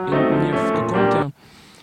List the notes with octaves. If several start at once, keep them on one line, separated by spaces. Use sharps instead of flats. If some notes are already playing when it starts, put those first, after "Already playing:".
Already playing: F#3
A3 C4 D#4
F3
A3 C#4
A#2
G3 A#3 D4 G4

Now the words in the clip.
не в каком-то